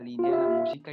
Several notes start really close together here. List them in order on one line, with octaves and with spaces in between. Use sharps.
F4 F5 G4 E5